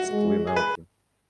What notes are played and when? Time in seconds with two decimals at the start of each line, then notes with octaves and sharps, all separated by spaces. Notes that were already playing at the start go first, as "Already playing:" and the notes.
Already playing: F#4
0.10 G#3
0.47 G#4
0.56 B4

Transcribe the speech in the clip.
скиллы, навыки.